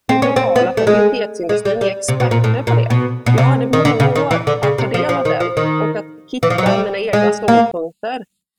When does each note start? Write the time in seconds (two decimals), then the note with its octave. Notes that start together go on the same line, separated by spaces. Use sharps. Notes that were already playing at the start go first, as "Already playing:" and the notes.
0.09 C4
0.22 C#4
0.36 C4
0.56 B3
0.77 A3
0.87 G#3
1.49 G#3
1.65 G3
1.81 G3
2.08 C3
2.20 B2
2.31 A#2
2.44 A2
2.67 A#2
2.90 B2
3.26 B2
3.38 C3
3.73 D#3
3.85 D3
4.00 C#3
4.16 D#3
4.31 E3
4.47 D3
4.63 C#3
4.78 C3
4.94 F3
5.09 F3
5.25 D#3
5.40 F3
5.57 D#3
6.43 E3
6.50 F3
6.58 F#3
6.66 G3
7.13 G#3
7.48 A#3